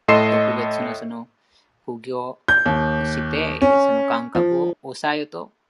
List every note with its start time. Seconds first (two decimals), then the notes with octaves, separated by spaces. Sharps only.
0.08 A2 A4 D#5 C6 C7 E7
2.48 G6
2.66 D#2
3.62 C#4
4.35 F3